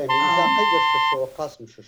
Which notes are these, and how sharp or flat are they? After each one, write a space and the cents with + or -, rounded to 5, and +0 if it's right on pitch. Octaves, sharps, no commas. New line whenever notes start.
A5 +35 C6 +0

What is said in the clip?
I mean, um, is